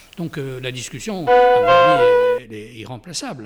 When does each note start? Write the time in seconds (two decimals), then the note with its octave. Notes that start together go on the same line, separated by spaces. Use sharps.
1.27 B4 F#5
1.64 C5 F5
1.98 B4